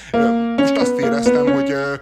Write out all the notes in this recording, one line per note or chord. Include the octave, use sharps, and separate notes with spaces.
A#3
C#4
B3
A#3
B3
C#4